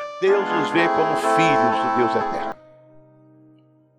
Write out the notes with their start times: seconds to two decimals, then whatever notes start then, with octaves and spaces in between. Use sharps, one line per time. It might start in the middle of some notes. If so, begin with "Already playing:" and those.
Already playing: D5
0.26 G#3 B3 D4 F4 G#4
0.50 G#4
0.74 A3 C4 E4 G#4
1.23 A3 C4 E4 A4
1.71 A3 C4 E4 A4
2.20 A3 C4 E4 G#4